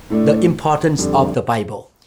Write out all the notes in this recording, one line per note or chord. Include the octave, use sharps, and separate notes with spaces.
A2 A3 D4
F2 D3 G3 D4